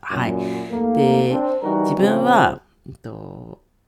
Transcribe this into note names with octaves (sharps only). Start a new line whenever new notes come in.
F#2 A#2
D#2 A3 A#3
C4 D4
E3 G3 D#4 F#4 A#4
A#2 C#3 F3 C4